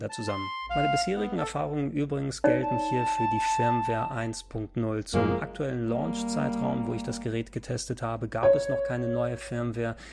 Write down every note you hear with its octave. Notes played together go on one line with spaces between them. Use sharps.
A5
C6
F5
B3
A4
D#4 C#5 D5
A5
F#2 F3 G#3 A#3
G3 A#3
C#5